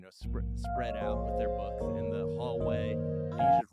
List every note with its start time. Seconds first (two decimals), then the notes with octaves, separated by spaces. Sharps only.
0.21 A#1 G#2 F3 A#3
0.64 F5
0.76 D#5
0.89 C#5
1.01 A#1 G#2 F3 A#3 G#4 C5
1.81 G#1 F#2 D#3 A#3 A#4 C#5
2.60 G#1 F#2 D#3 A#3 C5 D#5
3.39 C#3 F3 F5 G#5